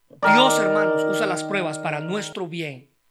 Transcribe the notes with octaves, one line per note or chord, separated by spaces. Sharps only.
D#3 A#4 D5